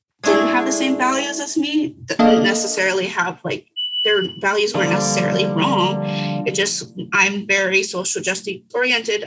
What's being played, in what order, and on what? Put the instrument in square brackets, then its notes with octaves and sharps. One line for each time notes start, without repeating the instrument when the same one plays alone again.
[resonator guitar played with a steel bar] G#3 A3 D4 E4 G#4
[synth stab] A#3 D4 A4 D#5 F5
[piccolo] F#7
[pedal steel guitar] D3 F3 G3 A#3 D4